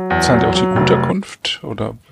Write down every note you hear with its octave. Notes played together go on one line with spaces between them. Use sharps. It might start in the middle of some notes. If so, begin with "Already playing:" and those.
Already playing: F#3
E2
F#3
F#3
F1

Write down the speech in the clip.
zahlen dir auch die Unterkunft oder